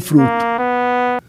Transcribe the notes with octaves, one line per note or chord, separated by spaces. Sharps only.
A#3
B3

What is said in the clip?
fruto.